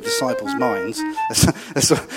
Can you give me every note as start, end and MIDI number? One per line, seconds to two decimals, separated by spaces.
0.04 0.21 70
0.27 0.40 72
0.45 0.59 61
0.60 0.86 70
0.96 1.11 63
1.16 1.28 81